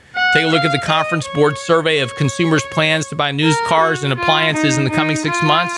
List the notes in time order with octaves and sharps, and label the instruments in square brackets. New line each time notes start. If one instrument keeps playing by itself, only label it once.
[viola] F#5
F5
D#5
C#5
C#5
A#4
F#4
F4
D#4
D#4
F4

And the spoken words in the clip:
Take a look at the Conference Board survey of consumers' plans to buy new cars and appliances in the coming six months.